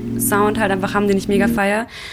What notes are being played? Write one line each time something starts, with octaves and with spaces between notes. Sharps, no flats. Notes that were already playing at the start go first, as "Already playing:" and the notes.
Already playing: A#2 G#3 C#4 F4
D#2 D#3 A#3 F4